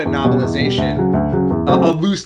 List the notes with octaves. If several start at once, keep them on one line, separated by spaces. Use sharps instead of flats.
E2
B2 G3
E2
B2 G3
D2
C#3 F#3
D2
C#3 F#3
E2
C#3 F#3 A3 C4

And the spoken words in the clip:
a novelization, a, a loose